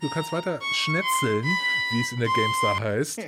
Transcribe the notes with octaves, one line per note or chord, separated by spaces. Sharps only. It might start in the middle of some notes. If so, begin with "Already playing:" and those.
Already playing: A#5
C#6
C6
B5
C6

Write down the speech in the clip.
Du kannst weiter schnetzeln, wie es in der GameStar heißt.